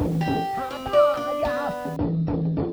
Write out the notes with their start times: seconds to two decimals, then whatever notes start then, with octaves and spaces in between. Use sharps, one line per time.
0.21 G4
0.70 C4
0.93 D5
1.17 D4
1.45 B3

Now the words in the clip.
他大家。